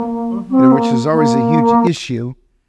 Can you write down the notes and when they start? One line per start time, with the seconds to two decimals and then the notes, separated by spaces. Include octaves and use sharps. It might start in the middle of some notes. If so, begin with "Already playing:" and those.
Already playing: A#3
0.51 C4
0.72 A#3
1.13 A#3